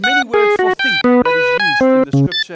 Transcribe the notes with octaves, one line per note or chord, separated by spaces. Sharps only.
F#5
G#4
F#4
G5
B3
B4
G#5
C4
C#3
A6